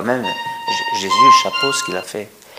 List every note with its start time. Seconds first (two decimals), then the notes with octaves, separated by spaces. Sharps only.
0.23 A#5
0.67 A#5
1.09 C6
1.53 F6